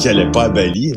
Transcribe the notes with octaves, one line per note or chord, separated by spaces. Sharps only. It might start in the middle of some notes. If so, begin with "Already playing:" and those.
Already playing: D#2 D3 F3 A3 D4
D#2 D3 F3 A3 D4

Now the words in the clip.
qu'il n'allait pas à Bali.